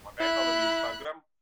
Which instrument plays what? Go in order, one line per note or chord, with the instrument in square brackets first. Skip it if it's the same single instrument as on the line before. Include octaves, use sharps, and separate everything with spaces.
[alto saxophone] E4 [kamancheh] B5 F#6